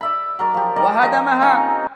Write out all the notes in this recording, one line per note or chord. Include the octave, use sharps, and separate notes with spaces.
D5 E5 B5
F#3 A#4 D5
F3 G4
G3 A#4 D5 D#5
F3 G4 D#5
C4 C#4 D#4 F4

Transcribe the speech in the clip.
Wahadamaha